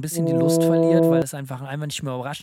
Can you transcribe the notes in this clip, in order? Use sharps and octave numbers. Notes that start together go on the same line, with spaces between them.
E3